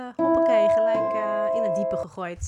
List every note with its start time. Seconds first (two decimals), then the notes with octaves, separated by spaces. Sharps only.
0.19 E4
0.94 C5